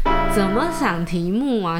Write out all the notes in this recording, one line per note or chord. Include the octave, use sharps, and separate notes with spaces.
C#3 G3 E4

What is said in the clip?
怎么想题目啊？